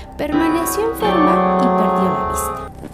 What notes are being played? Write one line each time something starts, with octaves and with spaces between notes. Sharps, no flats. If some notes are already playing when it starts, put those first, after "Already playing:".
C4 E4 F#4 G#4 B4 C#5
F#3 A3 C4 G#4 D5 G5 C#6